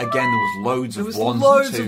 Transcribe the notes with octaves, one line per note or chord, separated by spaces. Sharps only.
D5
E5
B5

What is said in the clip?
Again, there was loads There of was ones loads and twos.